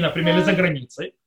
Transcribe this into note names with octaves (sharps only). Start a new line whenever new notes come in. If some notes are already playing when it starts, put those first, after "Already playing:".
D#4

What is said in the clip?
например, или за границей,